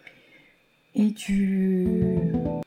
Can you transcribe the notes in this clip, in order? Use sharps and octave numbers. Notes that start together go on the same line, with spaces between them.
A3
C3
E3
B3
D4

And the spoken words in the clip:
Et tu